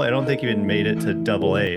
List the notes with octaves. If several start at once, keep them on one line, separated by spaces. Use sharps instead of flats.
D#4
A4
A3
E3
A3
E4
E3
C#3